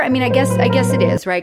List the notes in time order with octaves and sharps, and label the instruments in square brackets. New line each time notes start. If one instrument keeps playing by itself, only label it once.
[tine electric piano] A2 [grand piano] B4
[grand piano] B4
[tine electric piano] F#3 [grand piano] C5
[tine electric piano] A2 [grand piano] B4
[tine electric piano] B3 [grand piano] A#4
[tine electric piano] E4 [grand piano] C5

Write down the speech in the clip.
I mean, I guess I guess it is, right?